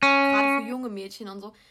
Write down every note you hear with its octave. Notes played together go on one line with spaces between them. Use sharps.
C#4